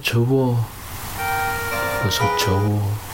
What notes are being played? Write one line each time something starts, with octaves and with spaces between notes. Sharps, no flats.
A#4 G5
C4 D5 F5
G#4 B4 F5 G5 B5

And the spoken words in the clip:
Jawa. Basa Jawa.